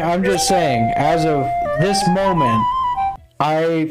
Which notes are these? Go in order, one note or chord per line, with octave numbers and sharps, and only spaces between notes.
B4
G5
G5
F5
D5
D#5
G5
G#5
B5
B5
C6
B5
C6
B5
G5